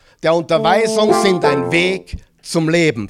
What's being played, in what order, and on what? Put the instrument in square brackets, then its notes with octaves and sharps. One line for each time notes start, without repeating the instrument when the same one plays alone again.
[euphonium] A3
[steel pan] F4 G4
[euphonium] F2 [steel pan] A4 C5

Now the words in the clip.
der Unterweisung sind ein Weg zum Leben.